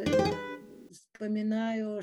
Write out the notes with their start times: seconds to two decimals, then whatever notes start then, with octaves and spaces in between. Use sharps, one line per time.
0.06 D4
0.13 C5
0.19 G4
0.25 G#4
0.31 B4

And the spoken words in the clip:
э, вспоминаю,